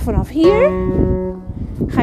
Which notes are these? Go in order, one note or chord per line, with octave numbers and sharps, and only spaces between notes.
F#3